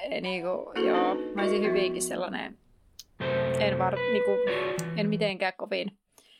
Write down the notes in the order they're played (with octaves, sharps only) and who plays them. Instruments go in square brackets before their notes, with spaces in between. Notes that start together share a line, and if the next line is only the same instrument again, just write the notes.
[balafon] F#5 B5
A#3 D4 E4 F#4 A4 C5
C#4 D#4 E4 B4 D#5
E4 F#4 A#4 D#5 E5
F3 B3 E4 F#4 E5
[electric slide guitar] F#2 C3 A3 C5
B4
F4 F#4 G#4 C#5 D5
E3